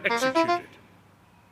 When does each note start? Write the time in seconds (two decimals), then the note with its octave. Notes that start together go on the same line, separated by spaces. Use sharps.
0.10 A#3
0.22 C4
0.35 E4
0.48 F4